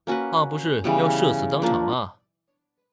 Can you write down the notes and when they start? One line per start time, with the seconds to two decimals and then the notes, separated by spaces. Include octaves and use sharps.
0.07 A#3 C#4 F#4 B4
0.84 C#3 E3 G3 B3
1.62 F3 A#3 D4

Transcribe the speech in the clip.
怕不是要社死当场了。